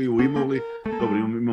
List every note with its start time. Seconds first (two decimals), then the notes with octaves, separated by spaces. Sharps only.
0.19 B3 C#4 A4
0.36 A#3 C4
0.52 A#4
0.86 A3 A4
0.93 A#3
1.00 G3 A3